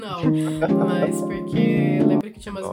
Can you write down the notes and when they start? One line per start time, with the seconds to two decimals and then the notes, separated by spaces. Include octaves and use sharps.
0.23 D#3 D#4
0.68 F3 G#3 C#4 F4 G4
1.07 F4
1.53 D3 F3 G#3 A#3
1.76 D3 C4
2.00 A3 C#4 D4 F4 F#4